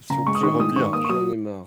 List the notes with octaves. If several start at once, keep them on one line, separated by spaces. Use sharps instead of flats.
C#3 A#5
G#3 C#6
D#6
D#3 C#6
G#3 D#6
D#3 C#6
A#3 D#6
C#6
F#3 D#6